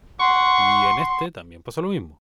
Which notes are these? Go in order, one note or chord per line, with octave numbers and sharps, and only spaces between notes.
F#5 C6 C#6